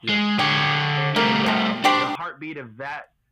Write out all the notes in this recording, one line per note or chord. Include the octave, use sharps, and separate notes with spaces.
G#3
D3 G4 C#5
G3 A3 A#3
C3 F3
D4 F#4 G4 C5